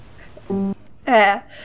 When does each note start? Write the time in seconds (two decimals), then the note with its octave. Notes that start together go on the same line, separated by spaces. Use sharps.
0.50 G3